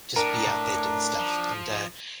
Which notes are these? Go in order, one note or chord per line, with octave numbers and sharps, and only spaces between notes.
A2 D4 A#4
F3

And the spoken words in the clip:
Just be out there doing stuff. And, uh,